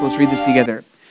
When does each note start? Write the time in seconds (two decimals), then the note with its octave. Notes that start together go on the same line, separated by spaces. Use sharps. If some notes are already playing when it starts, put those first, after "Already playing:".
Already playing: D4 G4
0.27 F5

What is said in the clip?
Let's read this together.